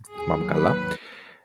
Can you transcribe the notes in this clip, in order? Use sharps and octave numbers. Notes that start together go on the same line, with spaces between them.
D#2 D#3 F#3 G#4
B4